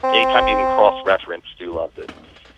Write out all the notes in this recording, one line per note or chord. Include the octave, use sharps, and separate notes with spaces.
C4